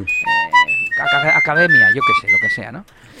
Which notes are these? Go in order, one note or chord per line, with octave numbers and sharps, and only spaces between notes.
D#7
A#5
B5
E7
A#6
F5
C7
G6
A6
D6
C7
B6